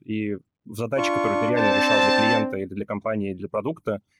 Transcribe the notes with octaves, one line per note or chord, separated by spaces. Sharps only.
D4 F4 C#6
C4 C5 A5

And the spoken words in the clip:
и в задаче, которую ты реально решал для клиента или для компании, или для продукта,